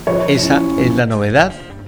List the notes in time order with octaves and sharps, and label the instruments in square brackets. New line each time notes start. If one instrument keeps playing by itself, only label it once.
[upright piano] F3 C#5
C#4 E4
F3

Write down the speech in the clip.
esa es la novedad